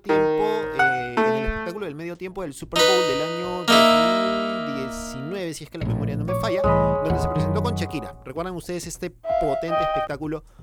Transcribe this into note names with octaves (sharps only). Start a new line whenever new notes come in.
D#3
F#5
A3
D#4 B4
A#3 D#4 E4
A#1 A2
C#5 D6
C2 A2 E3 G#3 D#5 B5
A1 D#2 F#5
F#2 D#3
E5 F5
D#5 G5